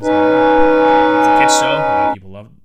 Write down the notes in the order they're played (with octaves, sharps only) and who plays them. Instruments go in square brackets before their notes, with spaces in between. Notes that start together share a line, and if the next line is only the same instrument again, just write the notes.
[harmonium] C#4 D#4 B4